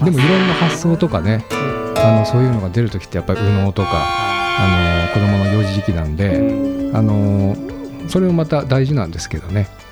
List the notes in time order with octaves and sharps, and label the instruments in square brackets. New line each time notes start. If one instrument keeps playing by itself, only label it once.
[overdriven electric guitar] B2 D3
[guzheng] A2 B3 D5
[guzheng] G#3 G#4 [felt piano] E5
[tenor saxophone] A#3
[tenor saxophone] F4 [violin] G5 C#6
[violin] D5 D#5
[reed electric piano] C#4 C#5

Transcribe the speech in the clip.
でもいろんな発想とかね、うん。あのそういうのが出る時ってやっぱり右脳とかはあの子供の幼児時期なんいで、うん。あのそれもまた大事なんですけどね、